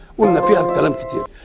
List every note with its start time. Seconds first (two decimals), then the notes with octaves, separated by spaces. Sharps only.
0.23 F3 F4
0.43 C5
0.69 E5